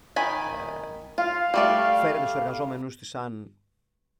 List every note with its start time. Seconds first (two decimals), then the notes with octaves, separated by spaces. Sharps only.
0.16 D#3 G#5 B5
1.18 F4 F5
1.54 G3 A3 D5